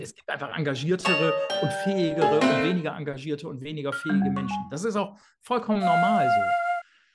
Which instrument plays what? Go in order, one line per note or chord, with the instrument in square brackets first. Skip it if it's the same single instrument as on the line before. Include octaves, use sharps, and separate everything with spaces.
[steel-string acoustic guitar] A#4 [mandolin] C#5 D#5 A5
[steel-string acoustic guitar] G3 A#4 [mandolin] G5
[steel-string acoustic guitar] A2 [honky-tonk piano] G#4
[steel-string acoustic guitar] D#3 A#3 E4 [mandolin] A3 F#6 [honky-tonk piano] C4
[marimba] F6
G3
F2
C#6
G#5
[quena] F5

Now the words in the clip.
Es gibt einfach engagiertere und fähigere und weniger engagierte und weniger fähige Menschen. Das ist auch vollkommen normal so.